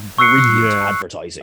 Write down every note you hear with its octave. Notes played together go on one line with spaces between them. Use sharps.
C#6 E6 F#6 C7 C#7